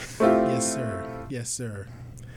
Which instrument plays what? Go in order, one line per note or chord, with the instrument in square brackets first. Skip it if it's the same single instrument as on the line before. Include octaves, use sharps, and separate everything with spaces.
[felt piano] A3 C4 E4 F4 G4